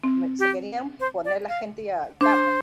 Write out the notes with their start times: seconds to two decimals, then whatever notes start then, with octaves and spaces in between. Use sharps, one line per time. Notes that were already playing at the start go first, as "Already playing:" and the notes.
0.04 C4
0.39 G4
1.00 C5
1.25 D5
1.49 F5
2.21 D4 C5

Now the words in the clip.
se querían poner la gente y a altarnos,